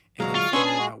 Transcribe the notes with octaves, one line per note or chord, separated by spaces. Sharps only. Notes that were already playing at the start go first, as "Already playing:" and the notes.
D2 F#3 G#3 F5 A#5
F4 F5 C#6 F6
C#4 D4 G#4 B4 G#5 C6 C#6 E6
A5
G#3 F#4